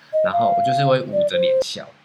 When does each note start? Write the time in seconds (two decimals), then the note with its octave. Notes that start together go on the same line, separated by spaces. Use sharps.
0.13 D#5
0.33 F5
1.13 D5
1.33 C5